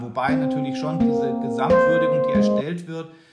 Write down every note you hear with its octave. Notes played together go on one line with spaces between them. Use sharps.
C4
A#3
C5
G#3